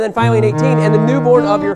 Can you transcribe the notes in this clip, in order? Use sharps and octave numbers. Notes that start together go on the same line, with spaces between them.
A#2
D#3
D4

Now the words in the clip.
then finally in 18, and the newborn of your